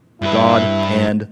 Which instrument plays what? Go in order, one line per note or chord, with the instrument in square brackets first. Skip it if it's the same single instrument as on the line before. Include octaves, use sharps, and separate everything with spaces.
[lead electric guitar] G2 B4 [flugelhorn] E4